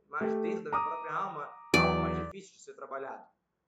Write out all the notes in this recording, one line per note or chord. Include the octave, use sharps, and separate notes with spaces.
A3 G4 A4
A#5 D6 D#6
E2 F#3 D5